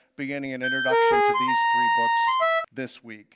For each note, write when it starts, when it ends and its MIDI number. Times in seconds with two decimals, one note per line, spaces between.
0.64 0.90 91
0.91 1.11 70
1.12 1.30 68
1.35 1.45 84
1.48 2.28 82
2.28 2.39 84
2.41 2.58 76